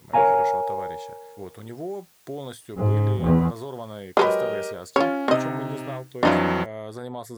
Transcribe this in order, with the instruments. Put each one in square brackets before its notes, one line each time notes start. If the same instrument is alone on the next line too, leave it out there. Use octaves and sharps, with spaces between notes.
[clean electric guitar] A#4 C#5 D5 F5 G#5 A#5
[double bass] G#2
E2
[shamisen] F#3 G#3 B4 [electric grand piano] G4 A#4 D#5
[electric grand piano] C#4 [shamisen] F4 C#5
[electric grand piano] C3 D#4 [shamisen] C4 D#5
[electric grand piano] F2 E3 F#3 [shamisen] D4 D#4 F4